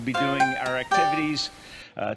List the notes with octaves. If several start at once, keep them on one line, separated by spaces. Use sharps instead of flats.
F4 C5 F5
G5
A#5
G4 D5 G5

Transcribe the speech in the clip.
be doing our activities, uh,